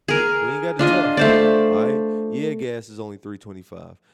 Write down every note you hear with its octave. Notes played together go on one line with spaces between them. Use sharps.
G#4 A#4
D4 F4 D#5
A3 C5 D5